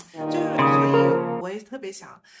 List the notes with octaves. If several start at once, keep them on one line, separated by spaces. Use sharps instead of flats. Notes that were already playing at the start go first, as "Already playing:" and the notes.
G2 A#2 D#3
C#3 C6 D#6
F3 A#3 A#4 B5